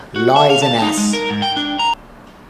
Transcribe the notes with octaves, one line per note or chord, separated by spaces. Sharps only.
F#4
E5
F5
A5
D#4
G#3
A#4
G#2
G5
D4
A#5